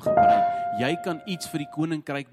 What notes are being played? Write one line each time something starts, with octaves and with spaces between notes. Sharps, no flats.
D#5
F5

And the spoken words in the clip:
gebruik. Jy kan iets vir die koninkryk